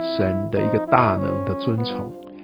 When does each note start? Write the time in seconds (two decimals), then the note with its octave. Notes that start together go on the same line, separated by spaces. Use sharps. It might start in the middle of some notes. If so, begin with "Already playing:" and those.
Already playing: E4
0.56 D#4
0.87 E4
1.18 C#4
1.78 B3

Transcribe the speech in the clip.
神的一个大能的尊崇。